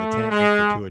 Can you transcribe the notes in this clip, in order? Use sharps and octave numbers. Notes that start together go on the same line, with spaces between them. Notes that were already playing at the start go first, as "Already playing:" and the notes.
Already playing: A3
G#3